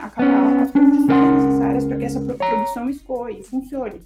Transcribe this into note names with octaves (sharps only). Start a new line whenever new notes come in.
B3 C#4
C#4 D4
C#2 C#4 A#4 B4 F#5 C6
C#5 A#5